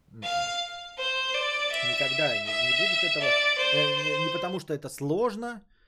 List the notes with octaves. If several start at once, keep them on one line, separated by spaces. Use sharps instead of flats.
F5
C5
D5
E5
E5
D5
C5
C5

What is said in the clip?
М-м. Никогда не, не будет этого. Э, не, не потому что это сложно,